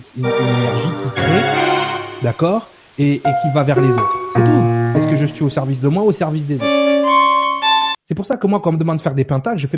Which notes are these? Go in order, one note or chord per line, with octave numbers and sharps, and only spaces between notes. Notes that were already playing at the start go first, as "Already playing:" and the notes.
B2 G3 A#4 D6
G2
G#2 C#3 F#4 F5 F#5 G#6
D#4 F4 F#4 F#5 G5 C6
F5
F#4
C#6
A#2
D#3
C#4 D5
C6 C#6
A5